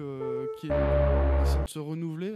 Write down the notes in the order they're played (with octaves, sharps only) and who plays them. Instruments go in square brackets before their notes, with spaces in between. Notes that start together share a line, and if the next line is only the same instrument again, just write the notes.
[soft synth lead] A4
[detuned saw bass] C#2 [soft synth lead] D5